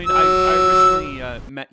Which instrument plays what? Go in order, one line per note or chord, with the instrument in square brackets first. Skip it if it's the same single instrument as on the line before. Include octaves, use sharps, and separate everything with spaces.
[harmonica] F#3 E6